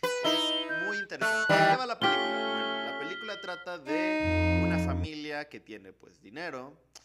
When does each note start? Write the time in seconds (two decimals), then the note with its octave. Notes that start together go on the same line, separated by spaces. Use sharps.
0.03 B4
0.24 D#4 E4 G7
0.69 G6
1.21 A3 F#6
1.49 D#3 E3 G3
2.02 A3 C#4 F4 G4 F6 B6 G7
3.88 D#4
4.23 F2